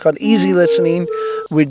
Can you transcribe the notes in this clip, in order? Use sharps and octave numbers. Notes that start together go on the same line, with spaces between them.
C#4
A#4
A4